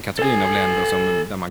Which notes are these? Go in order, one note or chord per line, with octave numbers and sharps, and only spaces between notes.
A4 G#5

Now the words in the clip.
kategorin av länder som, där man